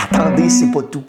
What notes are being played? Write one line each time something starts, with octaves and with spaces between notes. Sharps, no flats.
G3
F#3
B3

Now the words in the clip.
Attendez, c'est pas tout.